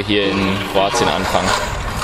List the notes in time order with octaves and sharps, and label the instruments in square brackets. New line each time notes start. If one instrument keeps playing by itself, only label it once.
[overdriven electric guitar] F3 [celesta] D4 F#4 A4 C5 E5
[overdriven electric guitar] F#3
E3
D3
[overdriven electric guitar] C#3 [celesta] F#4 A#4 D5 F5 G#5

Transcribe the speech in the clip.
hier in Kroatien anfangen.